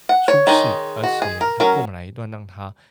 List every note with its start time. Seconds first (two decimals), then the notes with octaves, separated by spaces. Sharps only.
0.09 F#5
0.28 C#5
0.47 D#3 G#3 D#4
1.03 F#4
1.22 G#4
1.41 A#4
1.60 F#3 C#4 A#4